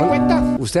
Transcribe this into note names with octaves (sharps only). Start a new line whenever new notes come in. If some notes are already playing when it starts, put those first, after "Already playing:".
Already playing: D4 F#5
B2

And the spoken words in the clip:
Hola. cuentas? Usted